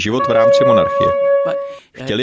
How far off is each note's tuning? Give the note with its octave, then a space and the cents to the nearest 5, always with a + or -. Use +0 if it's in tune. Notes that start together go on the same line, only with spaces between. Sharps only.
C#5 +15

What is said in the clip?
život v rámci monarchie monarchie. Chtěli